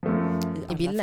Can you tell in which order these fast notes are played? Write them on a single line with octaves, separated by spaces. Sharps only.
F3 A3 F#2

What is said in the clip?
i alla bilden?